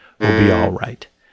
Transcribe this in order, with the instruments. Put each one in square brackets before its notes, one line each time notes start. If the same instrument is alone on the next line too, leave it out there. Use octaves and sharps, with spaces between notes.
[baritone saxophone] A2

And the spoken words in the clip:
will be all right.